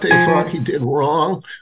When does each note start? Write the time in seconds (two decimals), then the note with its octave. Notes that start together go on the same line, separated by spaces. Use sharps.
0.11 F3 G#5
0.28 F3